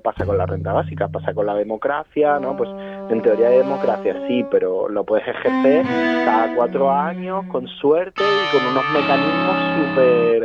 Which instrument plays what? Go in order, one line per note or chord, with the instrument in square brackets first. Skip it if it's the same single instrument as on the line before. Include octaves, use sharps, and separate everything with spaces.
[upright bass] F#2 D#3
[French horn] G3
C#4
[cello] C4
B3 E4
F#3
[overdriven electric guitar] A4 D5 [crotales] D#6 A6 G7
[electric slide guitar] F3 G#3 D#4 [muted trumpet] C#4 [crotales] A6 E7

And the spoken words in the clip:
pasa con la renta básica, pasa con la democracia, ¿no? Pues en teoría de democracia sí, pero lo puedes ejercer cada cuatro años con suerte y con unos mecanismos súper